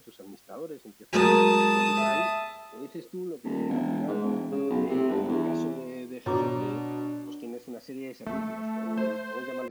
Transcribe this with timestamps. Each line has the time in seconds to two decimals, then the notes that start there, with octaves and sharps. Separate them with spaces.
1.13 F#3 G#3 A#4 A5 D#6
1.97 E5
3.44 D#1
3.69 E1
4.07 G#2
4.23 E1
4.51 C#3
4.70 B1
4.89 C3
5.09 G1
5.28 E2
6.26 B2 D4 C#5 A#5 D6
8.26 A3
8.97 C5